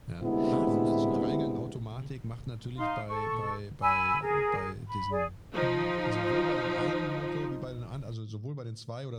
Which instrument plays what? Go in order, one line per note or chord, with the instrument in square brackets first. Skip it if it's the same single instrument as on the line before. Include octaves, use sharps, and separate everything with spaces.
[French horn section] D2 C3 G#3 B3 E4
[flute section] D#4 F5 C6
A4 C#6
G#5 B5 E6
G#4 A#4
B5
G#4 D5
[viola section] F3 D#4